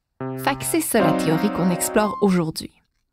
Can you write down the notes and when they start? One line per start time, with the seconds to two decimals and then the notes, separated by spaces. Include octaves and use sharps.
0.20 C3
0.99 F#3 C4 D#4 C5 D5 F5
2.03 C6